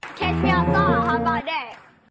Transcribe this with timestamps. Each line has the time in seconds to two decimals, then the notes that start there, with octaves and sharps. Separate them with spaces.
0.21 E2
0.43 F3
0.67 C#3
0.88 A#3
1.11 A#3